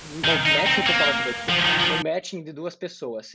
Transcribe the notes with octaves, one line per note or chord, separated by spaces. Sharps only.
D#3
D#4
C4
A#3
F3
D#3
F3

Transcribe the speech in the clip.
o matching o pessoal vai saber o que é um matching de duas pessoas.